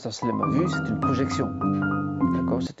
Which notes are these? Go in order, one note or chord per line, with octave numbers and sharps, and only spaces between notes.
B5
C6
F2 D#3 G3 D6
D6
D#6
F6
G1 F2 D3 D#6
D#6
G2 D3 G3 D#6
F6
D#6
F2 C3 F3 C6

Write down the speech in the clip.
sallam a vu, c'est une projection. D'accord? C'est